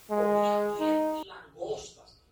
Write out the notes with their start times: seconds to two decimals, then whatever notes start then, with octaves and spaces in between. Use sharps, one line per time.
0.11 G#3
0.80 D#4